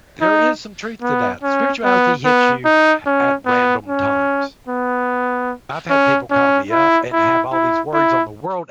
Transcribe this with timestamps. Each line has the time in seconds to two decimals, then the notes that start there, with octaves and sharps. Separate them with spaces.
0.22 D#4
1.02 B3
1.43 C#4
1.84 B3
2.25 B3
2.65 D#4
3.06 C#4
3.46 B3
3.87 C#4
4.68 B3
5.90 C#4
6.31 C#4
6.71 E4
7.12 E4
7.53 E4
7.94 E4